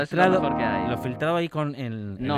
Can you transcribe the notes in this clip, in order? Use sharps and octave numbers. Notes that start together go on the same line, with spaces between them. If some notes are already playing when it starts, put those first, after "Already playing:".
D#2 A#2 D#3 A#3 C4 D#4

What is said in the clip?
Es lo Filtrado- mejor que hay. Lo filtrado ahí con en, en No.